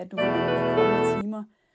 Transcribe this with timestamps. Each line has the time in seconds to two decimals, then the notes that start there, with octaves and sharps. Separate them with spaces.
0.17 E2 B2 A3 D5
0.47 B4
0.78 A4